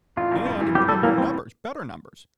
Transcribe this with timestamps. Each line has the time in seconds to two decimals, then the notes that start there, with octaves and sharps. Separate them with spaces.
0.17 A1 F4
0.31 A1
0.46 G2
0.61 E3
0.75 G2 G4
0.89 G3 A4
1.03 E3 A#3
1.18 C4